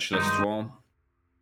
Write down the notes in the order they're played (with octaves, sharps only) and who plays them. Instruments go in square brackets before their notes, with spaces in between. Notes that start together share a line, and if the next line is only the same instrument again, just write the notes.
[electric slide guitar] G2 D#3 G#3 D#4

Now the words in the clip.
śledztwo.